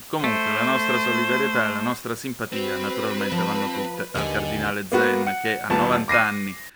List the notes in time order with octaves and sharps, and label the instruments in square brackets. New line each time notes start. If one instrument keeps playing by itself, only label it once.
[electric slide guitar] A3 [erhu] C5
[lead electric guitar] C4 [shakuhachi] F#4 [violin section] B4
[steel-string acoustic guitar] F3 [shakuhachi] A5
[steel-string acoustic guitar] D#2 D#3 G#5 [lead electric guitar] D3 [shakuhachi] D#5
[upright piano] A#3 B3 F#4 B4
F#5
D#1 B3 A5
D6 A#6 C7 D#7